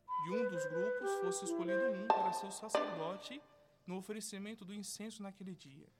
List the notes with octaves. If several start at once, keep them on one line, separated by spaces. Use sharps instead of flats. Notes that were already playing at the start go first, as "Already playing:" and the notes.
B5
B4
C5
B4
G4
E4
C5
A5
D4 D5